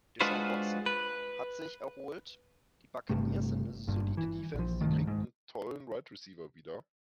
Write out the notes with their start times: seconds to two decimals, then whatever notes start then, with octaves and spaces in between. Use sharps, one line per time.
0.21 G#3 D4 F4 F#4 B4 C5
0.86 B4
3.09 G1 G2 C3 A3
3.87 G1 G2 A#2
4.17 E3
4.55 A#1 F3
4.81 C2 G2 D#3 A3
5.07 G#2